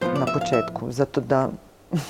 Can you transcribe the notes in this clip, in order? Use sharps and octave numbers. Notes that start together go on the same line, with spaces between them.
A2 F3 B3 F4 C5
D5
E5
F5
E5